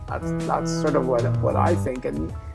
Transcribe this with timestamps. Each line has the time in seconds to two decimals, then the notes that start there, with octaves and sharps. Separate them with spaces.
0.20 E3
0.51 E3
1.17 A#2
1.49 G2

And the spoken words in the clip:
That's that's sort of what what I think, and